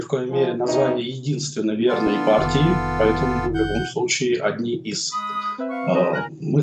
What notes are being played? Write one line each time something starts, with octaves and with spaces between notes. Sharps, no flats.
F3 G#3
E2 C4 D#4 E4 D#5
B3 F4 A4
D4
F1 D#3
F#5 G6
G#3 B5 D#6
C4 B4 E5
F5 C#6
D4 G4 D#5
A#4 G#5 F#6 A#6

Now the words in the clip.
в коей мере на звание единственной верной партии, поэтому мы в любом случае одни из. Э, мы